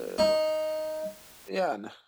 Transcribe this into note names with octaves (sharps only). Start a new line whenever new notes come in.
D#4